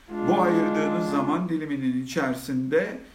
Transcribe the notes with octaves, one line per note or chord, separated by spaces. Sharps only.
G#3 D4 F4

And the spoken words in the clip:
Bu ayırdığınız zaman diliminin içerisinde